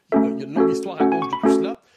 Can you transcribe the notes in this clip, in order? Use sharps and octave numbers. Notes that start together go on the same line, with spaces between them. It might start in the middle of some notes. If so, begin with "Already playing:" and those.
A3 C#4 F#4 A4 E5
A3 C#4 F#4 A4
A3 C#4 F#4 A4 F#5
G#5
C#6
B5
A3 C#4 F#4 A4